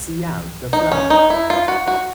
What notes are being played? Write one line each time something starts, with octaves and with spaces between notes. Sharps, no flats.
D#4
C#4
D#4
E4
F4
F#4
F#4